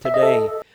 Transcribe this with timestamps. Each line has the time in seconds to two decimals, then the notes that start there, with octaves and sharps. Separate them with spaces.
0.05 E5
0.14 D#5
0.23 A4